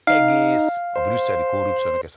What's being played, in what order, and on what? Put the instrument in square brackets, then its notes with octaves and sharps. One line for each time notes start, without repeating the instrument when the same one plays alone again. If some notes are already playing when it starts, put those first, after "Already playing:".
[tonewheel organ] D#4 [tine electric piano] F5
[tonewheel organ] C5